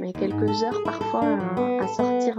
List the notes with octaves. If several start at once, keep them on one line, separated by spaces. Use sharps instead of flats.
D#2
G#2
A4
G#4
E4
A4
D4
F3
B3
A4
B3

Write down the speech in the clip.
mets quelques heures parfois à, à sortir